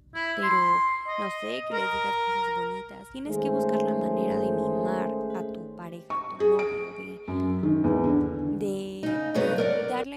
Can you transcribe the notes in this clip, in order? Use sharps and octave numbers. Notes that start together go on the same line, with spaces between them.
E4
C6
D#5
A#4
D#3 G#3 A3 C#4 G#4 C5
C#6
G#4
D7
F#2
D#3
E2
D3
C#3 D#4
G2 C3 F#3 B3 D#4
A#4 D5 F#5